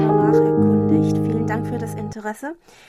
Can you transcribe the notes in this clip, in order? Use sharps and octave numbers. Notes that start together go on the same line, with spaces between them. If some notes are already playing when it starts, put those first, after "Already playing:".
Already playing: D#3 G4
G#4
D#3
A#4
G#2
D#3